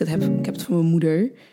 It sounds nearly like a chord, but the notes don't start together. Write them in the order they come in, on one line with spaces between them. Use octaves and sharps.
E3 G3 C#3 C#4 A#3